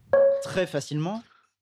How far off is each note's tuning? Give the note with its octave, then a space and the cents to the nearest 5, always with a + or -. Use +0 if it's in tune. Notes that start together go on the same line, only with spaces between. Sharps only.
C#5 -10